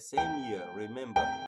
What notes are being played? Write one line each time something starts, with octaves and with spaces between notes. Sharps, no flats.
G5
G5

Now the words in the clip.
same year, remember,